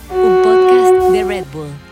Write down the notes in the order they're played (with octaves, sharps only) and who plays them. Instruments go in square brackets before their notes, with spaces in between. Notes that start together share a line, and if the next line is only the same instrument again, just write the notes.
[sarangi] F#4